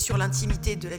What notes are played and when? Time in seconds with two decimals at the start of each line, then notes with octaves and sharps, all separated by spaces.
0.10 C3
0.50 D#3 A#3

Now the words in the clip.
sur l'intimité de la